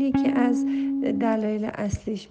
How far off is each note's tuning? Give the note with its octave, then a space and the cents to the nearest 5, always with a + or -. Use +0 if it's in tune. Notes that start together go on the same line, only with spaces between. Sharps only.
C#4 -15